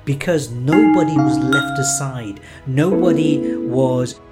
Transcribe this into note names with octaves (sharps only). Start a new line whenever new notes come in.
D#4
C#3 F5
F6
A3 B3 C#4 E4 A4 B4